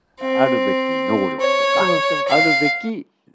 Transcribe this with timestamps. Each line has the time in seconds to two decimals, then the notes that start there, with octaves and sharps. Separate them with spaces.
0.20 C4
1.40 C#5
2.28 F5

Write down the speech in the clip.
あるべき能力とそか。あるべき